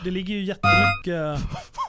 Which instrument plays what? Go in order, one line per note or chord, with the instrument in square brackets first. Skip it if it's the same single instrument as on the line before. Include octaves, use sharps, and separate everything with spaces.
[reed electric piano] G2 [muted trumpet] F5 [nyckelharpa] D#6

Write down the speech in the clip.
det ligger ju jättemycket